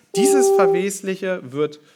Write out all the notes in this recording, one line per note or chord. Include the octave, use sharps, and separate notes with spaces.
G4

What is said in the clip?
Dieses Verwesliche wird